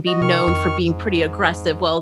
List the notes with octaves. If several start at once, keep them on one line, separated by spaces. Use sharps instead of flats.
F#4 D#5
C3 D#3 C#6 F6
F2
G#2